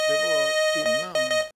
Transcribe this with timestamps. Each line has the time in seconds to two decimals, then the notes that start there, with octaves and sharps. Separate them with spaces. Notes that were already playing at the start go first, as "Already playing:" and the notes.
Already playing: D#5
0.85 D#5
1.15 D#5
1.30 D#5